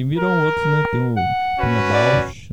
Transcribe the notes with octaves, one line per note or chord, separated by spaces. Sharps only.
A#4
F#5
C#4 F#4 B4
D5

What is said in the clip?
E viram outros, né? Tem o Pina Bausch,